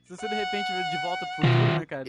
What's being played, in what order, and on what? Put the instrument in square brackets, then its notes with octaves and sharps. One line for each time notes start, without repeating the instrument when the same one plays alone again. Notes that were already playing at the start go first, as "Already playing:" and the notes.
[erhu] F#5
[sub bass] B2 [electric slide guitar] D#3 F4